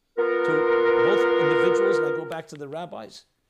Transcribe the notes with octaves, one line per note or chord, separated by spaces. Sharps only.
B3 F4 A#4